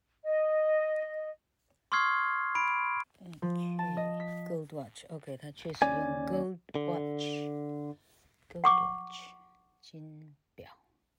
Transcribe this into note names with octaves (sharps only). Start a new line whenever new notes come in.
D#5
C6 C#6 D#6 F6 G#6 C7
B5 D7
F3
A5
D#5
B6
D#2 C#4 D5 G#5
D3
F#5 C#6 D6